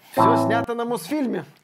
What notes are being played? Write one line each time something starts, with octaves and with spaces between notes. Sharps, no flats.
A2 E3 C4